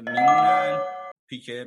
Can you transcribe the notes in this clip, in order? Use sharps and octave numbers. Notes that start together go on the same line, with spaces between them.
D#5
F#5
D6
F#5
C#5